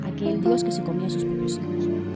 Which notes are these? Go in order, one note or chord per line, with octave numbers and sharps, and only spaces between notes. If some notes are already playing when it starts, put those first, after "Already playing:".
Already playing: F2 C3 D#3 G#3 C#4
D3 F3 A#3 E4
F4
G2 D#3 F#3 A3 D4